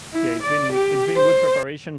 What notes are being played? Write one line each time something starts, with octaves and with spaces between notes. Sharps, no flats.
E4
D5
G4
C5